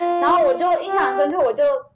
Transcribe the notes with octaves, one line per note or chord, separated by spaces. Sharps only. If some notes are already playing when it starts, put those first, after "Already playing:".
Already playing: F4
G4